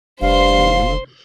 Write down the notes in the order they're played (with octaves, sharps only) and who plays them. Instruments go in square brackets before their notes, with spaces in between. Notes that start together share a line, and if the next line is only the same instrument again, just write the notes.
[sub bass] F1 [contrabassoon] G2 [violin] C5 C6 [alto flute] F5